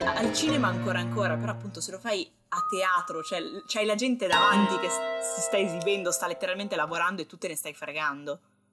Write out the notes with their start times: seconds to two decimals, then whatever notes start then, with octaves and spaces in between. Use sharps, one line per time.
0.01 F2 E4 C5 E5 A5
0.23 G#2 A#4 G#5
0.47 A#2 C#5 D#6
2.57 D#6
4.32 C4 A#4 E5 A#5